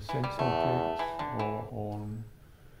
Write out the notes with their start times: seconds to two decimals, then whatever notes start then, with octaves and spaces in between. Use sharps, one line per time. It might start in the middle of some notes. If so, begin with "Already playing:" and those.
0.09 E3
0.24 G3
0.38 E2 A3
0.99 E3
1.19 D3
1.39 E3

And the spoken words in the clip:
sense objects or on